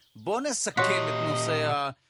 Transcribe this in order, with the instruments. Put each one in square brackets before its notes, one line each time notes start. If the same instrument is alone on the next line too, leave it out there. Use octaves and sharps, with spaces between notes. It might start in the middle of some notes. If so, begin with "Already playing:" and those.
[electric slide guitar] A#2 G4 [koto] F#4 [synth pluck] C#5 C6 B6 [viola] D#5